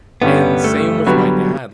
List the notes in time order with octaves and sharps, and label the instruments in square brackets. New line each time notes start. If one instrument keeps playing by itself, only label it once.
[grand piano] G2 D3 G3 C#4 [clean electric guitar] B3
[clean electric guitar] A3
[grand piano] D3 G3 B3 F#4 [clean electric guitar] F#3